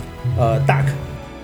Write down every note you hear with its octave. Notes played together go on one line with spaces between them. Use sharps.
B2
F#2
C3
C#3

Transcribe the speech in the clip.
呃 Duck，